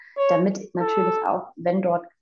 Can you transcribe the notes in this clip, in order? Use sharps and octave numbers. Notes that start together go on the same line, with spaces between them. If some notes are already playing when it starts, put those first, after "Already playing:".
C#5
A4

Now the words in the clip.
damit natürlich auch, wenn dort